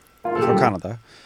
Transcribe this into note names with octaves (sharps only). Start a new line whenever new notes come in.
A#3 F4
A4
G4
G3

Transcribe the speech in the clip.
frá Kanada